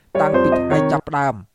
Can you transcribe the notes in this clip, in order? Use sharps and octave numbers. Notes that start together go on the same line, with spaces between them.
G3 C#5
F2 C5
C3 D#5
D#3 C#5